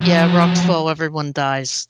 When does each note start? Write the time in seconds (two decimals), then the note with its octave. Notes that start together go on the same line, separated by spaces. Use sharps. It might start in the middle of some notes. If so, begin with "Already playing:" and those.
0.02 F3 F#3